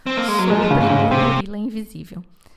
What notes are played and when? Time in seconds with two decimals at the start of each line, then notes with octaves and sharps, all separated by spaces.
0.07 C4
0.17 A#3
0.28 G#3
0.39 F#3
0.50 F3 G#3
0.71 C#3
0.80 G#2
0.90 C#3
1.11 C3 C4